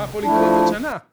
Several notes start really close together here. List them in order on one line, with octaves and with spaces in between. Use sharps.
D4 E4 A3 F3